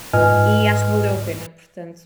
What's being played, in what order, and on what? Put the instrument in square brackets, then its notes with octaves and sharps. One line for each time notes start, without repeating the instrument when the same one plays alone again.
[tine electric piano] G#2 F4 B4 D#5 G#5 F6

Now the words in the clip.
E acho que valeu a pena, portanto.